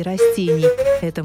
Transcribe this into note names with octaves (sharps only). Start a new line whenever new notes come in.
A#4
A#4
B4
C5
C#5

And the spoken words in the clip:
растений. Это